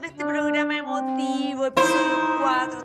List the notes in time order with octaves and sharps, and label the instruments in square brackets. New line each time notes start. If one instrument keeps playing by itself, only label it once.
[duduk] D4
C4
[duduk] D#4 [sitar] E4 C5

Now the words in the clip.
de este programa emotivo, episodio 4,